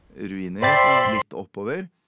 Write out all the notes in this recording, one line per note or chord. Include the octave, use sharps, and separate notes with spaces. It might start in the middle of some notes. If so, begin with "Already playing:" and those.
C5 D5 E5 G5 B5 C6 A6